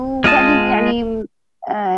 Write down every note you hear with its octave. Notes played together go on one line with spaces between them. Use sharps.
G#3 F4 D#5 A5